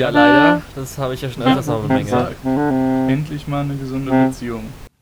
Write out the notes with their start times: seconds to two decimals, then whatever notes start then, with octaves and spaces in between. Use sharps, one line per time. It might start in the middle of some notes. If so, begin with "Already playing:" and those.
0.14 D4
1.45 C4
1.66 D3
1.89 C3
2.11 B2
2.43 C3
2.57 D3
2.71 C3
4.07 C3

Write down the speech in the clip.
ja leider. Das habe ich ja schon öfters ja, mal bemängelt. gesagt, endlich mal eine gesunde Beziehung.